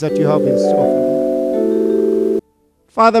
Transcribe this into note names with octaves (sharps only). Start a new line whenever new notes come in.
G3 D4 F#4 G4 B4
B4
A4 C5
B4 D5
D5 F#5
B3 D4 F#4 C5 E5
A3 E4 F#4 A4
G4
G4